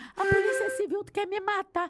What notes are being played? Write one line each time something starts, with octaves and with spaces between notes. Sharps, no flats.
G4
C5